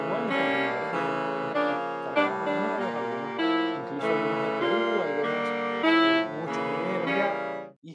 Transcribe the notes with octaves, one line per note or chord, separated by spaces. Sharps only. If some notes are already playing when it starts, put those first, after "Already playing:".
Already playing: C#3 E3 A3
A2 G3 A#3 C#4
C#3 E3 A3
C#3 F3 A#3 D4
A2 G3 A#3 D4
D4
A#2 G3 A#3
A2 F3 A#3 E4
C#3 E3 A3
A#2 G3 A#3 F4
D3 G3 A#3
A2 F3 A3 E4
C#3 E3 A#3
C#3 E3 G3 A#3 C#4